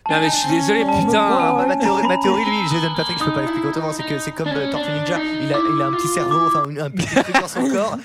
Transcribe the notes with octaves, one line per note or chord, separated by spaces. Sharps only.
A5
D4 G#5
D#4
D4
C4
C#4
A5
A5
G#5
A#5
B5
B5
C4
B3
A#3
D#4 D#6
E4
D#4
D#4
D4
C#4
D4
D#4
E4 D6
F4
E4 D6